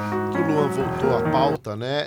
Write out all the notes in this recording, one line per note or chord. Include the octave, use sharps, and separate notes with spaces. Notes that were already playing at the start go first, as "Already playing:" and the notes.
Already playing: G#2
F#4
C#4
F#3
E1
A#3
D#3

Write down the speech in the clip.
que o Luan voltou à pauta, né?